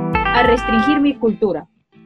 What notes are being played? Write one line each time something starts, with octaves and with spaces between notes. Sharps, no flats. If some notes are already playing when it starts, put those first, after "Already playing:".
Already playing: E3 G3 B3
A4
G4
A4
G4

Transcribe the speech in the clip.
a restringir mi cultura